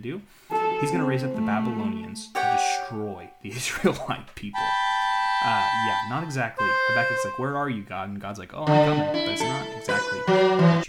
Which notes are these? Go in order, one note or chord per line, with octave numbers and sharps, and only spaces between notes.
A4
C4
A3
G4 C#5 F#5 G5
G5 A5 B5
C5
D3
E4
A4
B4
F#3
E3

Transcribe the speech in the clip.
do? He's going to raise up the Babylonians to destroy the Israelite people. Uh, yeah, not exactly. Habakkuk's like, Where are you, God? And God's like, Oh, I'm coming. But it's not exactly what